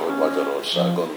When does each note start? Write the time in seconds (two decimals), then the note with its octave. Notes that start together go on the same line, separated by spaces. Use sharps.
0.08 C#4
0.75 F3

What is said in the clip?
hogy Magyarországon